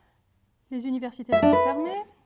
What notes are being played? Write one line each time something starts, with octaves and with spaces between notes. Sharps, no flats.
E5
D4
B4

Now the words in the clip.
Les universités leur sont fermées,